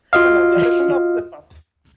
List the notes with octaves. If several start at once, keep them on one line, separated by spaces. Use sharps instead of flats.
F4 F#4 D#5 F5